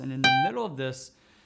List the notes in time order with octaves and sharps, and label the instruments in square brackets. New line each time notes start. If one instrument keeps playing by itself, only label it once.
[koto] G5